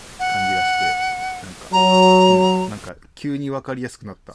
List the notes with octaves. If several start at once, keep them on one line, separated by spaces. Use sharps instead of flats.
F#5
F#3 A#5